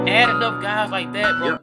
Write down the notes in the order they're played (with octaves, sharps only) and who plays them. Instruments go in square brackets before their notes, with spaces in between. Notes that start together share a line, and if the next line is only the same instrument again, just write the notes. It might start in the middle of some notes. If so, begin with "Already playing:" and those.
Already playing: [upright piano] B2 F#3 B3 D4
[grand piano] D#6 F6
E6 F#6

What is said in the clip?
add enough guys like that, bro. Yep.